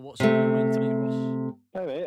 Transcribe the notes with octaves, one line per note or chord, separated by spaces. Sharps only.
C3 A3